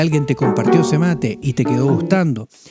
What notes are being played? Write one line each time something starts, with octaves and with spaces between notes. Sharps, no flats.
A4
G3 G#3 D#4 F#4 G#4 A4
A#3 F#4 G4
D4 A4
E3 F3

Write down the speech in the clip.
alguien te compartió ese mate y te quedó gustando